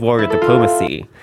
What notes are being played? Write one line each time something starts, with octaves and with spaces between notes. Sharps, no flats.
E4
A4
F4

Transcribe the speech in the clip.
warrior diplomacy.